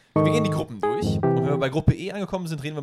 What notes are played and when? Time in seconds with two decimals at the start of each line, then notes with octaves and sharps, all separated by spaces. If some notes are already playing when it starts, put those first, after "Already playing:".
0.16 G#2 D#3 A4 D#5 C#6
0.83 G#4
1.02 F2 G#2 D#3
1.23 C3 E3 G4